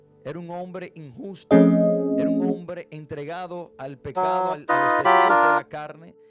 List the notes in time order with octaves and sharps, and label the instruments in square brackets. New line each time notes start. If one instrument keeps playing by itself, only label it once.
[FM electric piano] F3 A3 C4 C#4 G#4 D#5
[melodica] F#3
D#4 F4 B4 D#5
F#3 F4 G4 B5
D4 F4 A#4